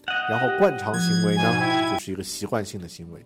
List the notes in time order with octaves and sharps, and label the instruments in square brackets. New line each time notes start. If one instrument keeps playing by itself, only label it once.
[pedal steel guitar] D#5 F#5
[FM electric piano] G4
[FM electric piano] F3 [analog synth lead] G#6
[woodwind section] G#2 B2 G#5
[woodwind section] E4 [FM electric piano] G5